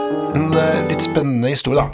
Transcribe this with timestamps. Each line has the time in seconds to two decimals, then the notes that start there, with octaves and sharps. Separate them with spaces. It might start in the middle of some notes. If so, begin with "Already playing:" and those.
Already playing: D4 G#4
0.10 D#3
0.31 F#2
0.52 B3 A4
0.73 G3
0.94 E3